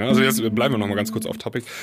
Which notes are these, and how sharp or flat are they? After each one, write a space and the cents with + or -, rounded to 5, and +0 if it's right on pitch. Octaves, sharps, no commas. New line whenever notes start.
A3 +5